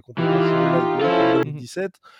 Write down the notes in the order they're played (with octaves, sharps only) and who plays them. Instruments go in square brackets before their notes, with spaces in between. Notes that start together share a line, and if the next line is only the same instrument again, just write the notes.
[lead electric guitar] E3 [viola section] D#4 F4 G4
[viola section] C#4 E4 A4 [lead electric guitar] F4 C5